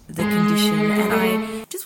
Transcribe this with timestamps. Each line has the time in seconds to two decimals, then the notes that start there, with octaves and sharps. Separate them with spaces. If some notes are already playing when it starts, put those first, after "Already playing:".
0.19 G#3
1.11 A3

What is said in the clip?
the condition. And I just